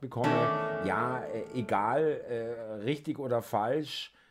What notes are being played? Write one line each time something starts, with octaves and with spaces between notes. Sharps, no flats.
E2 D#3 A3 C#4 D4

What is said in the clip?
bekomme, ja, äh, egal, äh, richtig oder falsch